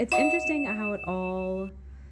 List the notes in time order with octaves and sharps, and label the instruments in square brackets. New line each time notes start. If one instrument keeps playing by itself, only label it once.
[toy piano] F4 F#5 D#6 [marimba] D#5 [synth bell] E7